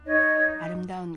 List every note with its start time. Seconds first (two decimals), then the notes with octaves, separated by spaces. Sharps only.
0.04 D#4 C#5 D#5
0.30 D#4